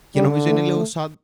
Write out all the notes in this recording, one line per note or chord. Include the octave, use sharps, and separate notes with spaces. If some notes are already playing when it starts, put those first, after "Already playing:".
D3 G3
A3
A3